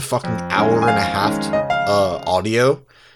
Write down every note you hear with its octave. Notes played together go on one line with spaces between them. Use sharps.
F2
D#3 G#3 C#4
G#5
F2 F5
D#3 G#3 C#4
C#3 D#5
F5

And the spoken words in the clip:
fucking hour and a half uh audio